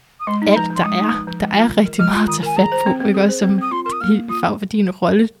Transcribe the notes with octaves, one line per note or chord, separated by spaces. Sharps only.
D#6
G#3 C6
D#4
C6
F3 A#5
F3
C6
G#3 D#6
D#4
F3
F3
G#3
F4
D#3
A#4
G#3 F6
F4
D#3 D#6
A#4 G#5
G#4 A#5
C5
C4
C4
G#4
C5
C4
C4 D#6
F4 C6
A#4 C6
D#6
A#3 F6
A#3
F4 D#6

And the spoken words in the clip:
alt der er, der er rigtig meget at tage fat på, ikke også som fag for din rolle.